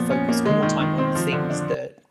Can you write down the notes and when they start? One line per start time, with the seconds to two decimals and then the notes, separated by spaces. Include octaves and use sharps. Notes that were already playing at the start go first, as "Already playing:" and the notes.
Already playing: A#2 F3 B3
0.10 C#4
0.29 A#3
0.45 G#3
0.63 D#3
0.81 D#3
0.98 C4
1.15 F3
1.32 D3
1.50 D4